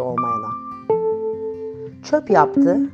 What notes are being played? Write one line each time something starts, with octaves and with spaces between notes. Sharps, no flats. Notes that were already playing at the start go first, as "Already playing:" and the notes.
D6
A4
G4
C#4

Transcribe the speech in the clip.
olmayana. Çöp yaptı